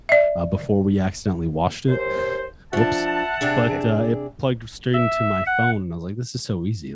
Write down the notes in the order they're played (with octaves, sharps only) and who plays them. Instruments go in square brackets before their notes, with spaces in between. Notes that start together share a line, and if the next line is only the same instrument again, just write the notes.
[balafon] D5 E5
[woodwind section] D#2 C5
[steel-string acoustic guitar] F3 D4 [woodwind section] E5 F#5 A5
[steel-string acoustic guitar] C3 D4 G#4
[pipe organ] E5
F#5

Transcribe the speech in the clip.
uh, before we accidentally washed it. Whoops. But yeah. uh, it plugged straight into my phone. And I was like, this is so easy.